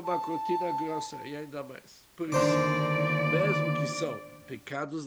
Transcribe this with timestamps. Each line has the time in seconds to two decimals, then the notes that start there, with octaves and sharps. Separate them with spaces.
0.04 A5
2.32 D3 D#3 A#3 D4 C5 D5 D6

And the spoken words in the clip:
uma cortina grossa, e ainda mais. Por isso, mesmo que são pecados